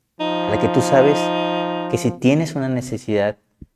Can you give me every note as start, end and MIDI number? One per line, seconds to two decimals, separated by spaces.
0.20 2.15 53
0.20 1.89 63